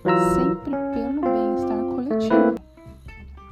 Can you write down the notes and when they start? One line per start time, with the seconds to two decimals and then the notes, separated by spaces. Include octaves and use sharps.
0.05 E3 F#3 F4 A#5 E6
0.73 C#4
1.23 C4 F4
2.11 A3
2.30 A3 A#3 C4 E4 B4